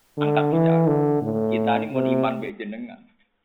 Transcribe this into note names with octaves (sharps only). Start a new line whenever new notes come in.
D3
E3
D3
A2
C3